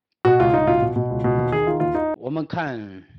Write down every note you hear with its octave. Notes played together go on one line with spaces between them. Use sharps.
B2 F#4
C#2 F4
C#2 D#4
B2 F4
B2
B2
C#2
B2
D#2
D#3 G#4
D#3 F4
D#2 F4
D#4